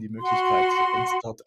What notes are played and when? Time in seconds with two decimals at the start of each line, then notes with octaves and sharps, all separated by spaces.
0.20 F#4 C6